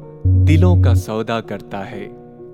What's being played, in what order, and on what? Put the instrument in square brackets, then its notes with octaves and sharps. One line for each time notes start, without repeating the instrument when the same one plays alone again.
[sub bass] F#2